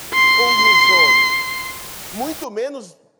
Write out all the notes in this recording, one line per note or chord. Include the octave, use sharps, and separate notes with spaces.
C6 C7